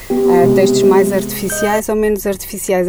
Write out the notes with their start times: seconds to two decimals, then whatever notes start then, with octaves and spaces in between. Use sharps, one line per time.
0.10 B3 G4
0.42 C3 G#3
1.50 D#5 G6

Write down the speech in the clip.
uh, textos mais artificiais ou menos artificiais.